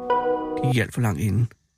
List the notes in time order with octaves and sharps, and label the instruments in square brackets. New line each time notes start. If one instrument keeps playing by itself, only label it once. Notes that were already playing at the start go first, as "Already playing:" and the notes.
Already playing: [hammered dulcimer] F#3 B3
[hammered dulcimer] D#3 [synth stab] B4
[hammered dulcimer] F#3 B3